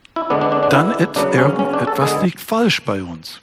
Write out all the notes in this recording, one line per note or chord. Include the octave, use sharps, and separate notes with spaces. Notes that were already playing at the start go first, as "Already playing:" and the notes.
E4
D3 G#3 B3 D4
D4
D4
D4
E4
C#3 F#3 B3 D4
C#4
C#4
D4
A4
D3 G#3 B3 G#4